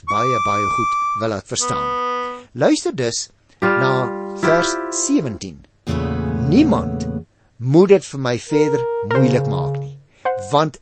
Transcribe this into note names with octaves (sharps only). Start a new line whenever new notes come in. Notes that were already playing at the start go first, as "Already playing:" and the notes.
D6
B3
G3 F4 G4
E4 F4 G4 C5
E2 A#2 C#3 A3 B3 C#4
A#4
C#3 A#4 C5
C5 F#5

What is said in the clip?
baie baie goed wil laat verstaan. Luister dus na vers 17. Niemand moet dit vir my verder moeilik maak nie want